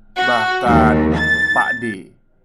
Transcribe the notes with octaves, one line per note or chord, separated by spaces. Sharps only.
F#4
D#2
A6